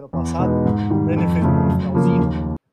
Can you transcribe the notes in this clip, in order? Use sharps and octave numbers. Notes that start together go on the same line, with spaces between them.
E2
B2 G#3 B3 D#4
G#2
D#3 G3
F2
C#3 F3 A3
F#2
C#3 F3 A#3
D#2